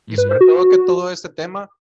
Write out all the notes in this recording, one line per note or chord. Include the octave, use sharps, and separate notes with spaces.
B4
C5
F#4